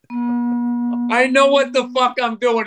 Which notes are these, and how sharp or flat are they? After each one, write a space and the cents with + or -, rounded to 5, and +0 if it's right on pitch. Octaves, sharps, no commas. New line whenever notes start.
B3 -45
B3 -5